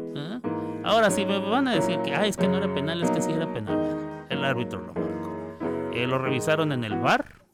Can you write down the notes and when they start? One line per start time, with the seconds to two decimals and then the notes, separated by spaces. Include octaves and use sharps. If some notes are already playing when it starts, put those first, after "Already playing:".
Already playing: E3 G#3 B3
0.44 G#2 E3 A#3
1.08 G#2 F#3 C#4
1.73 A#2 F#3 A#3 C#4 E4
2.38 F#2 C#3 F#3 C#4
3.02 B2 F#3 A#3 D#4
3.67 E2 D#3 G#3 D#4
4.31 G#2 F#3 A#3
4.96 F#2 E3 A#3 D#4 G#4
5.60 F#2 C#3 F#3 B3 E4
6.25 G#2 D#3 G#3 D#4
6.89 E3 B3 F#4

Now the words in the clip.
¿eh? Ahora, si me van a decir que ah, es que no era penal, es que sí era penal. Bueno, el árbitro lo marcó. Lo revisaron en el bar.